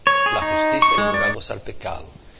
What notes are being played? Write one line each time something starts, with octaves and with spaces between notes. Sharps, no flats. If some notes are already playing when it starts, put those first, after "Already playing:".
C#5
G#4
D#4
C#6
G#3
D5